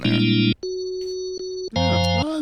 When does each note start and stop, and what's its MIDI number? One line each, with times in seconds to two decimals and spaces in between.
0.05 0.52 46
0.05 0.52 55
0.05 0.52 56
0.05 0.52 58
0.05 0.52 62
0.05 0.52 64
0.63 1.37 66
1.39 1.68 66
1.76 2.22 42
1.76 2.22 53
1.76 2.22 72
1.76 2.22 77
1.76 2.22 80
1.76 2.22 82